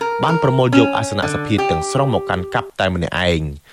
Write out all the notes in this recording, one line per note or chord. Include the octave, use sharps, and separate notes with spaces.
A#4
A#4
C#4
D3
G4